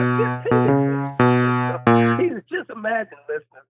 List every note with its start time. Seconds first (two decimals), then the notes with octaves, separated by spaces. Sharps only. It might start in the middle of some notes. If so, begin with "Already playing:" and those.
Already playing: B2
0.51 B2
0.68 C#3
1.19 B2
1.87 A#2